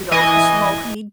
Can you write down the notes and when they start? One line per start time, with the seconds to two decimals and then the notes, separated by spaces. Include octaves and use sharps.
0.11 E3 D#5 G#5